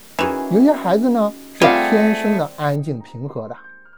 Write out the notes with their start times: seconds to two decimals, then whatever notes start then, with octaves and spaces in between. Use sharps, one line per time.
0.19 D#3 E3 C#4 F#4 G#4
1.62 G3 A3 C4 F4 G#4 F5 F#5